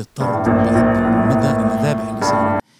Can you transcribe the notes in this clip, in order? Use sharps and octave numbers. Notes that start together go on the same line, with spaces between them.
G2
A2
A#1 A#2
A#1 A#2
A2
G2